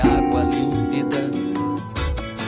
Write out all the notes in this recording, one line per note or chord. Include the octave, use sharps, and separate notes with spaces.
C4 D4 F4 F#4 A#4 G5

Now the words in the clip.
água límpida